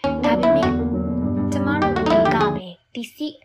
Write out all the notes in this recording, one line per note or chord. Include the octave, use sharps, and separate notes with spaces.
D#2 C#4
B3
D4
F#3
E4
D3
E2 F#4
A#3
F#3
B2
G2
G2
G3
D#3
D#2 G4
A3 F#4
D#4
F3 E4
D3 G4
G#4